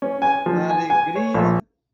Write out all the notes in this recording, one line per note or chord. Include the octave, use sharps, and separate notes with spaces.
C#4
G#5
F3
G#5
G#5
C#5
A#1